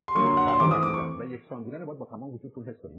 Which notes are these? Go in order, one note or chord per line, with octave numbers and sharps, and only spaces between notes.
C6
D3 F#3 A#3 C#6
C6
F#5
C6
E3 A3 C4 D6
D#6
D6
C#6